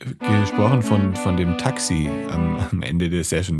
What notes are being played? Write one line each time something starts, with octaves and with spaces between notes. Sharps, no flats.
B3 D4
B3 D4
A3 C#4
B3 D4
B3 D4
A3 C#4
G3 B3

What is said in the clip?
gesprochen von, von dem Taxi am, am Ende der Session.